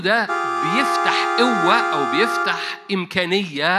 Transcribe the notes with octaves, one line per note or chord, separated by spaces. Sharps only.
F4 G4 G#4 F5